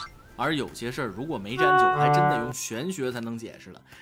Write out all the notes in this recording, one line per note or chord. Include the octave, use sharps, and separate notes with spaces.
F#4
D3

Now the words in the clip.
而有些事儿如果没沾酒，还真得用玄学才能解释了。